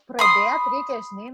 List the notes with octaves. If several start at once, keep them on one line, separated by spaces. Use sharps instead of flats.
B5 C6 D#6